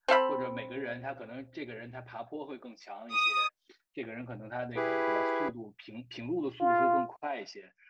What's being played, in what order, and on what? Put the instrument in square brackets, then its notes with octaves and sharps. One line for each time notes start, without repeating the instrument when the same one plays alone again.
[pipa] C4 A4 F5 B5
[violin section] D#6
[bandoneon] E4 G4 G#4 B4
[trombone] F4